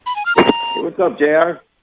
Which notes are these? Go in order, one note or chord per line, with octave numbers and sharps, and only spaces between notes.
B5
G#5
F6
A#5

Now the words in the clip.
Hey, what's up, JR?